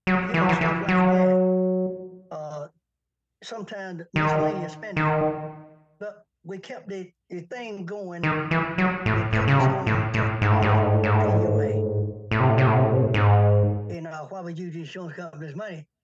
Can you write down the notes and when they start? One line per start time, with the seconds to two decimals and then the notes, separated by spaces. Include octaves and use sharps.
0.07 F#3
0.34 E3
0.41 F#3
0.49 E3
0.61 E3
0.88 F#3
4.16 D#3
4.96 D#3
8.23 D#3
8.51 E3
8.78 F#3
9.06 A2
9.33 A2
9.48 C#3
9.59 C3
9.87 A2
10.14 A2
10.42 G#2
10.51 A2
10.62 G#2
10.73 A2
10.82 G#2
10.93 A2
11.04 G#2
11.14 A2
11.24 G#2
11.34 A2
11.44 G#2
11.54 A2
11.65 G#2
11.74 A2
11.85 G#2
12.31 A2
12.40 C3
12.49 A2
12.58 C3
12.67 A2
12.76 C3
12.84 A2
12.93 C3
13.02 A2
13.14 G#2